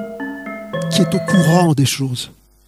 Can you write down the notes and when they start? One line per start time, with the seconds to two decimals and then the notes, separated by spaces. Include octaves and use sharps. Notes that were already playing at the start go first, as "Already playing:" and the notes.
Already playing: G#3 A#4
0.20 C#4
0.46 G#3
0.73 E3 C#5
0.93 E5
1.00 G#3
1.14 E5
1.28 E3
1.34 C#5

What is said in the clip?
qui est au courant des choses,